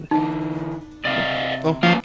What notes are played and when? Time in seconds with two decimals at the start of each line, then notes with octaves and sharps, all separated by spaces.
0.11 D3 E3 D#4
1.05 C3 D5 D#5 F5
1.83 F3 A#3 C#4 F4 B4